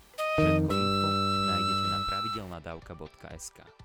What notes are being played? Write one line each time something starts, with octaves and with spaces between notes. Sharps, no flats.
D#5
F2 D#3
G2 E6